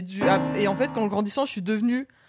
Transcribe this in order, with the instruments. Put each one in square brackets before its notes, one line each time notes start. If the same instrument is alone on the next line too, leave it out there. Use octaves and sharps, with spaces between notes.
[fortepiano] D#2 C3 C4 D4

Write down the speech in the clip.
du et en fait qu'en grandissant je suis devenue